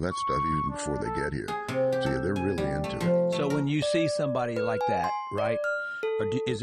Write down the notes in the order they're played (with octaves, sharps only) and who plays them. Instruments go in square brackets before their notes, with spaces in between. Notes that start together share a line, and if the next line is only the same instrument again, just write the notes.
[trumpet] C#6
D4
A4
[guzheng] G#4
C3
G4
A4
G#5
G3
A3
F3
A3
A#4
[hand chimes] D5
B4
G#5
C6
D5
F6
A4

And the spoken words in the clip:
that stuff, even before they get here. So yeah, they're really into it. So when you see somebody like that, right? Or do, is